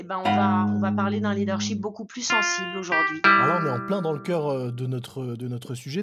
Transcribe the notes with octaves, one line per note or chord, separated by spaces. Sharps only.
G#2 F5 F#5 B5
F4
G4
G3 E4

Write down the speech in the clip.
eh ben on va on va parler d'un leadership beaucoup plus sensible aujourd'hui. Alors là, on est en plein dans le cœur euh, de notre de notre sujet.